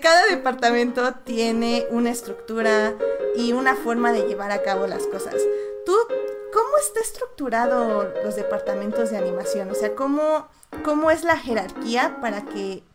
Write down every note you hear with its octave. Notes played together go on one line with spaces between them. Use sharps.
C4
C#4
A#3
C4
F4 G#4
A#4 C#5
G4 A#4
G4 A#4
G#4 C5
A#4 C#5
G#4 C5
G4 A#4
F4 G#4
D#4 G4
F4 G#4
G#4 C5
A#4 C#5
G4 A#4
F4 G#4
G4 A#4
G#4 C5
G#4 C5
A#4 C#5
D#5
A#4 C#5
C5 D#5
A#4 C#5
C5 D#5
A#4 C#5
G#4 C5
A#4 C#5
G#4 C5
D#4 G4
C#4 F4
C4 D#4
C#4
C#4 F4
D#4 G4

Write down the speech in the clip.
cada departamento tiene una estructura y una forma de llevar a cabo las cosas. ¿Tú cómo está estructurado los departamentos de animación? O sea, ¿cómo, cómo es la jerarquía para que